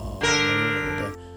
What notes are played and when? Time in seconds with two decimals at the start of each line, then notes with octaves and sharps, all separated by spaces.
0.21 D3 A#4